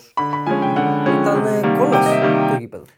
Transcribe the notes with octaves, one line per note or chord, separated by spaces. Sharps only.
D3 B5
B5
F3 G#3 C#4 G#5
G5
D3 F#5
F3 G#3 C#4
C3
D#3 G3 A#3
C3 G5
D#5
E5
D#3 G3 A#3